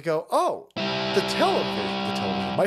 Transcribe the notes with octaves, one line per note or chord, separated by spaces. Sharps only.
G3 E4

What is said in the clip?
go, "Oh, the television, the television. My